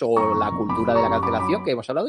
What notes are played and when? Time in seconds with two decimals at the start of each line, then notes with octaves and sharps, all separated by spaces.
0.16 F#2 A#5 C#6
0.34 F#1
0.52 F#1
0.69 F#1 B5 D6
0.87 G3
0.95 A#5 C#6
1.05 F#2
1.22 F#3 B5 D6
1.39 F#3 B5 D6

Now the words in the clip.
o la cultura de la cancelación que hemos hablado.